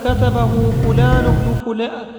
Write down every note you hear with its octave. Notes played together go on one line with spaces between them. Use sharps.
G#2
A#2
A#2
G#2
A#2
C3
D#3
F3
D#3
A#2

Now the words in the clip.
كتبه فلان بن فلان